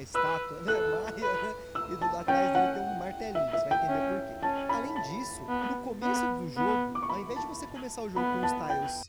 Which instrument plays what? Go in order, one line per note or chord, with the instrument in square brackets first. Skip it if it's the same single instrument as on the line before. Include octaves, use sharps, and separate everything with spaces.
[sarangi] B4 [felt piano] E6
[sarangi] A4 [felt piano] F#6
[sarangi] B4
[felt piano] E6
A5
[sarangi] C#4 [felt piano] G5
[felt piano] F#5
E5
E5
G5
[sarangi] C#4
[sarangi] C#4 [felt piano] A5
[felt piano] B5
A5
[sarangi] B3
B3
B3
[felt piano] D6
C#6
B5
A5
[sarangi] B3 [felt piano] B5
[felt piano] A5
G5